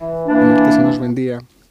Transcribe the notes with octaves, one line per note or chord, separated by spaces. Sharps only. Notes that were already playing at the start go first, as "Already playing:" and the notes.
Already playing: E3
E3 A#3 D4